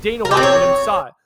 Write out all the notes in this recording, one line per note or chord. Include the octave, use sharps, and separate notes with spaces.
A#4
G4
C4
C#5